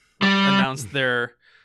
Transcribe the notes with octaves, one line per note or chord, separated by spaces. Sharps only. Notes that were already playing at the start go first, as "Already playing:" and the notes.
G3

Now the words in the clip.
announced their